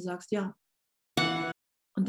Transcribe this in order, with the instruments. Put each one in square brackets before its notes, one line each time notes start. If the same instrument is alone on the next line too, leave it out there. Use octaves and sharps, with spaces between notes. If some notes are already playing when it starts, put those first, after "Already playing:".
[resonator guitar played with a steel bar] E3 [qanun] F#5